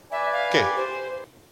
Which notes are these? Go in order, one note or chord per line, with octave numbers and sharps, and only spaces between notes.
B4 D5 E5 G#5
F5
G4
C5